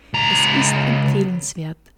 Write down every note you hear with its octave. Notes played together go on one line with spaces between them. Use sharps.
C#2 A#5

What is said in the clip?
es ist empfehlenswert,